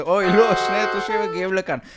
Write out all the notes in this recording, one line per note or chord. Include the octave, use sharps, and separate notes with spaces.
F#4 G4 A4 C5 D#5 F#5
A4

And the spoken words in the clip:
אוי, לא, שני יתושים מגיעים לכאן.